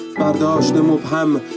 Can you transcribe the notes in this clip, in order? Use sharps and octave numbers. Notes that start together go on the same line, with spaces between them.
G2 G3 G#5 B6
C3 F#3 B3 C#4 D4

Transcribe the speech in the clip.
برداشت مبهم